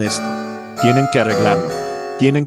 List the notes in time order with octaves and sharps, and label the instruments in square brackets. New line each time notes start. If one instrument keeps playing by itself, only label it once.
[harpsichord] A2 D4 F#4 G5
E4 A4 D#5 F5
B2 E3 G3 B3 C4
C#3 F#4 A5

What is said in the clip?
esto. Tienen que arreglarlo. Tienen